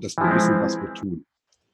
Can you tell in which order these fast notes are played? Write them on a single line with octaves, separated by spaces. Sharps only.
E3 F3 E4 G#3 C4